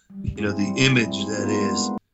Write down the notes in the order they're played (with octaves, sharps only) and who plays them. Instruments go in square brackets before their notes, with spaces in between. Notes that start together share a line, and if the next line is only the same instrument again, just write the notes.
[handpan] G3
C4 E4 G#4
G3
C4 E4 G#4
G#3
B3 D4 F4 A#4
G#3